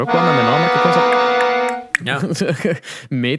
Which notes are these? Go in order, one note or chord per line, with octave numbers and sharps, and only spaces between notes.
A#3 B3 F#5